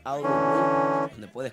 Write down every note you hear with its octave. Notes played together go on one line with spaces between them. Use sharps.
D3 E3 C#4